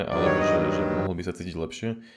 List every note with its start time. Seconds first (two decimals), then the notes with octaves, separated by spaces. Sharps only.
0.10 G2 D#3 F#3 D5
0.26 C#5
0.40 D#5